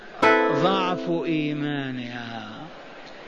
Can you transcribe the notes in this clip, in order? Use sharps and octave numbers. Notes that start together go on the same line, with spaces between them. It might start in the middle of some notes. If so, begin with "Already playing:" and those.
C4 E4 A4 B4